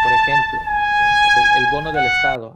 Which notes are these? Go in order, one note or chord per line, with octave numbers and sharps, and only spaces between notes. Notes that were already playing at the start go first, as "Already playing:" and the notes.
Already playing: A5
G#5
F#5